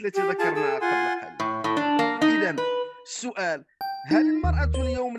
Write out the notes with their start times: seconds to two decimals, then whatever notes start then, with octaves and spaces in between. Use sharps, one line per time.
0.14 G4
0.39 F4 G#4 A5
0.55 G#4 A4 E6
0.81 F4 F#5 G#5 C6
1.40 A2
1.64 A2
1.77 D4
1.99 A#3
2.22 D#4
2.58 B4
3.81 G5
4.11 D#4
4.44 D#2
4.74 C5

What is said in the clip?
التي ذكرناها قبل قليل. إذا السؤال هل المرأة اليوم